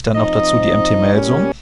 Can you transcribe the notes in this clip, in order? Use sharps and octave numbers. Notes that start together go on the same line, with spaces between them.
F3 C4 D#4 D#5
A#2 G3 C#4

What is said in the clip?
dann noch dazu die MT Melsung.